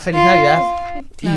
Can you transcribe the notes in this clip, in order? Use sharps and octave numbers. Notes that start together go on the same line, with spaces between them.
F4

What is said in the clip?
feliz Navidad. Claro.